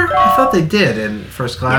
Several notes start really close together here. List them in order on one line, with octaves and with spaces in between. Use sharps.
E6 D5 F#5 C#6 F5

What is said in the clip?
her? I thought they did in first class.